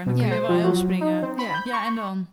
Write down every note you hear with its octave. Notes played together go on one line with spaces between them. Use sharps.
B2
C5
F3
F#3
D#4
C4
B5
G6
C#6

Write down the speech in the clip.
En dan kun Ja. je wel elf springen. Ja. Ja, en dan?